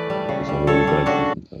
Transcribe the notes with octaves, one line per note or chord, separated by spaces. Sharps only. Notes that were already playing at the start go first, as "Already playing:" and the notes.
Already playing: E3 A3 B4 D5
G3
C#3
G3
C#3 A4 C#5
G3
C#3 D4 F#4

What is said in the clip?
ako sa hovorí, brať za,